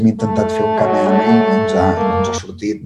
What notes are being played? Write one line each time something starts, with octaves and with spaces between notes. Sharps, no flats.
A3
F#3
A3
A#3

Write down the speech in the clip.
hem intentat fer un Kamehameha i no ens ha, i no ens ha sortit,